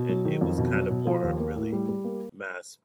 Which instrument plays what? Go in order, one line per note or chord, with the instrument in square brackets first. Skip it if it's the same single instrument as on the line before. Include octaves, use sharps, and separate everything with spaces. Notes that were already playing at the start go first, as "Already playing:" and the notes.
Already playing: [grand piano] B2
F#3
D#3
F2
B2
F#3
B2
F3
D#2
A#3
A2
G3
G3
A#3